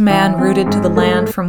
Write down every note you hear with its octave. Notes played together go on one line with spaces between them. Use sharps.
E3
C4
G#2
A3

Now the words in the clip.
man rooted to the land from